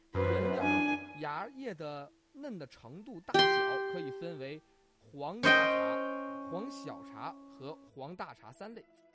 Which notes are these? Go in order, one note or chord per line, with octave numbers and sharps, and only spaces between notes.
F#2 B4 C5
D4 G#5
G4 C6
C#4 C5 D#5 G5